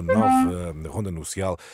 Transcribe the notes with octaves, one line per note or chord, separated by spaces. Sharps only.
C5
A3
C4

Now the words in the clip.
A nova ronda negocial